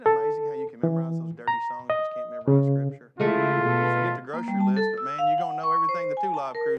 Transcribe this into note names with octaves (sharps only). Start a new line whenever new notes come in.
A4
E3
A#5
D#5
C#3
C#3 E3 G#3 A3 E4 F4
B2 A4 B4
A#3
G3
A5
A4
E6
F5
F#5
C#6
C5
G#5
A5
A#4